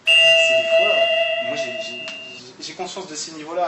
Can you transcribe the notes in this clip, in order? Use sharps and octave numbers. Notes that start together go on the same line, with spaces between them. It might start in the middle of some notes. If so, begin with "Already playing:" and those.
E5 E7 F7